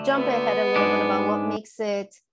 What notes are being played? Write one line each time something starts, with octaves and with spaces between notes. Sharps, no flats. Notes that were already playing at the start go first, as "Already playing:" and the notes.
Already playing: D2 D3 A3
B3
G#2 G#3 D4